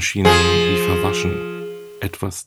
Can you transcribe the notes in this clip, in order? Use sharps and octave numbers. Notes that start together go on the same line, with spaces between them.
F3 G#4